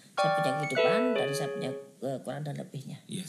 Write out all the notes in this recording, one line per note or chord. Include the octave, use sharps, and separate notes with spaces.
D5 G5 C#6 F6
C#7
A4 B4 E5 F#6
G#4 C#5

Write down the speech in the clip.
saya punya kehidupan dan saya punya eh, kurang dan lebihnya Iya.